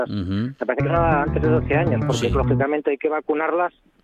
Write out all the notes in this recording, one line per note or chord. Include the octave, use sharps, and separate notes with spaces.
C#3
F1
E3
D2
B2
E1
C#3
A2
D3
A#2
C2
B2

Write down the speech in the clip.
Me parece que son antes de 12 años, porque lógicamente hay que vacunarlas